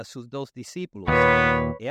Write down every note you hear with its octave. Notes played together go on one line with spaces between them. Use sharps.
D#2 A#2 B3 B4 C#5